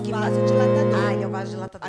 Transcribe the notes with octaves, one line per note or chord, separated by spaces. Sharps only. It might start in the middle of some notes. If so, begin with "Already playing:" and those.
Already playing: A#2 G#3
C5